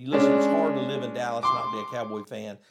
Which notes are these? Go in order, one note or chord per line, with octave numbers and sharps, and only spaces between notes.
G#3 C#4 D4
C6 D6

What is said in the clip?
You listen, it's hard to live in Dallas and not be a Cowboy fan.